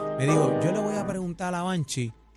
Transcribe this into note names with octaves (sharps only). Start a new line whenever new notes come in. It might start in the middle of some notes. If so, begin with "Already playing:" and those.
Already playing: C3 D#3 G#3 D#4 D#5 D#6
C3 D#3 G#3 B3 D#4 D5 D6
B2 F#3